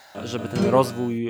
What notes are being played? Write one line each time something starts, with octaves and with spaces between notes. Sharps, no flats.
G2
G2
G3
G2 G#3
G2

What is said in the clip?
żeby ten rozwój